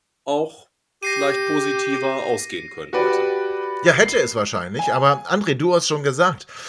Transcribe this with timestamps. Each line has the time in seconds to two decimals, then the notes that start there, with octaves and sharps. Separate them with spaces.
1.03 G4 A#6 C7 D#7
2.93 F#4 G4 B4 D5
4.00 C7
4.79 G#5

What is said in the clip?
auch vielleicht positiver ausgehen können heute. Ja, hätte es wahrscheinlich, aber André, du hast schon gesagt,